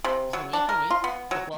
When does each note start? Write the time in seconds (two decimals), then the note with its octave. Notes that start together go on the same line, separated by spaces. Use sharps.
0.04 C3
0.33 F#3
0.53 D4
0.69 A#4
0.91 F4
1.04 B3
1.31 F#3